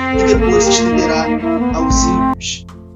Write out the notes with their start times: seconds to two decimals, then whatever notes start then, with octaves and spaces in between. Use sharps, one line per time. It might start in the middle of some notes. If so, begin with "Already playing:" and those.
Already playing: C4
0.13 A4
0.32 A#4
0.39 A#3 A4
0.51 G#4
0.65 G4
0.77 F4
0.91 D#4
1.25 D#4
1.41 A#3 E4
1.59 B3
1.76 C4
1.93 A3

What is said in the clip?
e depois se estenderá aos ímpios.